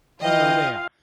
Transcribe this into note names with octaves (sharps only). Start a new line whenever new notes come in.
E3 F4 D#5 F5 G5